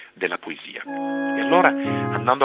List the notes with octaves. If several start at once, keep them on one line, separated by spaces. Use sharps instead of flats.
E3 C#4 G#5
G#2 B2 F4 G#4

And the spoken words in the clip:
della poesia. E allora, andando